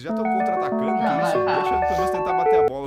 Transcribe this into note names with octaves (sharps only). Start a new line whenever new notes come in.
A3
F#5
D5
F#4
A3
F#5
D5
D5
F#4
A5
F#5
D5
F#4
A5
F#5
A4